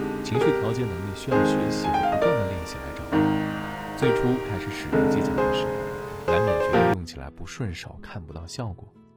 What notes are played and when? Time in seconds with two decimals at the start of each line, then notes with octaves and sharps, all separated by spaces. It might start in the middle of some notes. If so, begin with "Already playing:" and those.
Already playing: F2 D3 G#3 D#4 G4
0.34 G#4
0.41 G4 A#4
1.31 F2 D#3 G#3 G#4 C5
1.84 G#5
1.94 G5
2.03 F5
2.12 D#5
2.22 A#4 D5
3.12 G#1 G#2 D#3
4.02 G4 A#4
4.92 F1 F2 D3 G#3
5.38 G#4 C5
6.28 G#4 C5
6.47 D5
6.60 C5
6.73 A#2 F3 A#3 G4 A#4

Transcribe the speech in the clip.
情绪调节能力需要学习和不断的练习来掌握。最初开始使用技巧的时候，难免觉得用起来不顺手，看不到效果。